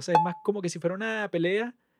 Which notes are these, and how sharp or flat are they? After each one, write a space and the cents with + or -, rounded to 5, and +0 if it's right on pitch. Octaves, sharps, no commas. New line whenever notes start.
A5 -35